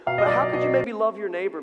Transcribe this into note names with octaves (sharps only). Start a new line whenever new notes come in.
B2 F5
D#5
D5
F#3 D#5
D5
B2 D#5